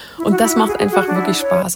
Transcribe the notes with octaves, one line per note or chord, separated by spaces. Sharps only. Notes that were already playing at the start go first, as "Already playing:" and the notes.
E4
F#4
E4
F#4
G#4
G#4
F#4
D4
E4
C#5